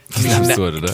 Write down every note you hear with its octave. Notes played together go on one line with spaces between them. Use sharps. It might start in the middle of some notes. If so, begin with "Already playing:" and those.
F4